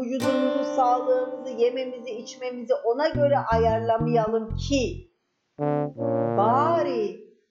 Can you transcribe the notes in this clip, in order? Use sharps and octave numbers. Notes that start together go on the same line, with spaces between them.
D#3 C4 D4
B2
E2
A2
D#3
A3
F1
D2 D3 C4
A#2 C#4 D4 C#5
D3 C4 F4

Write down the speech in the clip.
vücudumuzu, sağlığımızı, yememizi, içmemizi ona göre ayarlamayalım ki bari